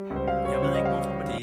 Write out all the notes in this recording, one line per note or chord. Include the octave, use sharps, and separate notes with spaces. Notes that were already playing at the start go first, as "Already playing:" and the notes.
Already playing: G3
C#2
C5
G3 F5
G3 C#5
C5
C#3 C#5
D#5
G3
F5
G3